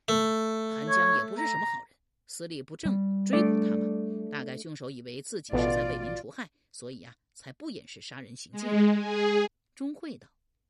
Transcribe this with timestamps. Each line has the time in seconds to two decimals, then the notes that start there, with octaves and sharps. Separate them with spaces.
0.08 A3
0.89 C#5
1.38 A#5
2.85 G3
3.33 A3 D4 D5
5.53 A1 B2 F4 D5
8.52 G#3
8.97 G#4